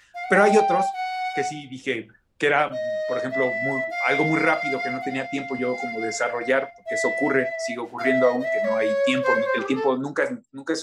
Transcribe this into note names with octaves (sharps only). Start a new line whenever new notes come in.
F5
F#5
G5
F#5
D#5
E5
F5
F#5
F5
E5
F5
E5
D#5
D#5
E5
C#5
C5
C#5
C5
G4
G#4
A4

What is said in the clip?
Pero hay otros que sí dije que era, por ejemplo, muy, algo muy rápido que no tenía tiempo yo como desarrollar, porque eso ocurre, sigue ocurriendo aún, que no hay tiempo, el tiempo nunca, nunca es